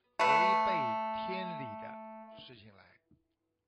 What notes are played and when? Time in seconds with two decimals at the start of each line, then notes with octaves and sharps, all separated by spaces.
0.19 A3 B4